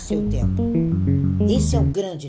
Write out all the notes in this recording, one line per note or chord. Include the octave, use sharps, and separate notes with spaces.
G#3
G#1
F#2
A#3
E3
F#2
C#3
F#2
G#3
D#2
C#3